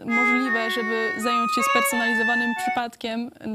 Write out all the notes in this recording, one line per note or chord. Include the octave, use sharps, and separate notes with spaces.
G#4
F#4
D#6
C#5
A5
F#5